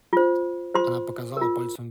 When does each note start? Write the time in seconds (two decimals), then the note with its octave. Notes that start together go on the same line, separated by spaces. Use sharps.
0.13 F4 C5
0.74 F4 C5 C6
1.37 F4 A#4